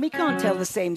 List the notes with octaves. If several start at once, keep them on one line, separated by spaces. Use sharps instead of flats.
C#4
F#3
F#3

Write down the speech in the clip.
we can't tell the same